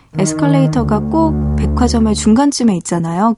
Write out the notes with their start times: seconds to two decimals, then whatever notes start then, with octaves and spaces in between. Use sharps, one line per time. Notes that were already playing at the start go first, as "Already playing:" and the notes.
0.17 D#3
0.80 D2